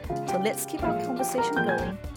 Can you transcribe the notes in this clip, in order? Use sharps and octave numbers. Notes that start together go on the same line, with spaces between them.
C#3 G#3 F4 F5
G4 G5
A#2 F3 G#3 F4 F5
G4 G5
A#4 A#5
A#2 F3 G#3 G5 G6
G#5 G#6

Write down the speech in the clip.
So let's keep our conversation going,